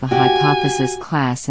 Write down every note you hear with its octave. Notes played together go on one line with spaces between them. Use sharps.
F#4 G4 G#5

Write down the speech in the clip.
the hypothesis class